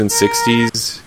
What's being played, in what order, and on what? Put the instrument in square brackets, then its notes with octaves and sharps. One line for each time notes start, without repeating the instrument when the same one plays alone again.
[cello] A#4